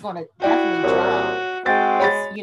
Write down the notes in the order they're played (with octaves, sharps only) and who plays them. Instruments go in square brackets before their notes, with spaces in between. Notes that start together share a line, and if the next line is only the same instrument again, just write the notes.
[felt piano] E4 D5 G5 [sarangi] F#4
[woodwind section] C2 A#2 [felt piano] C#5
[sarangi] G#3 [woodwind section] C4 F#4 G5 [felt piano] A6
[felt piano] C#5 B5 A6